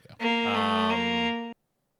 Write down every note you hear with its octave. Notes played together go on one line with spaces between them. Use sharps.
A#3
A3
A#3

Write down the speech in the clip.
Yeah. Um,